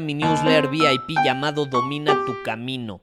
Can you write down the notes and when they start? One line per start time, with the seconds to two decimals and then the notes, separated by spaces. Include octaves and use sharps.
0.22 D#2
0.46 C4
0.80 E6
1.16 G5
1.74 C#6
2.08 G4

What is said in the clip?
mi newsletter VIP llamado Domina tu Camino.